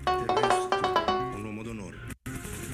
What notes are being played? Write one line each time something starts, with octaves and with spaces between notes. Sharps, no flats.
F#4
F#4
A4
G4
F#4
G4
F#4
E4
F#4